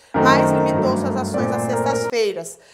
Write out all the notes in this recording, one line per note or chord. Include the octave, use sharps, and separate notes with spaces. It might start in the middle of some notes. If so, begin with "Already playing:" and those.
F#2 D#3 A3 C4 A#4
G2 F#3 A3
A#2 A3 C4 D5
C5
A#4
A#4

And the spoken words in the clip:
mas limitou suas ações às sextas-feiras.